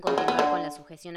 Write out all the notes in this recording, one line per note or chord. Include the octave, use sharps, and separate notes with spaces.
C#3
F#3
B3
D3